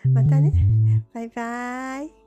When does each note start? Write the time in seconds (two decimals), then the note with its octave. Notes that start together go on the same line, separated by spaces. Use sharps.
0.05 C3
0.26 D3
0.53 F2
0.61 G2
0.69 A2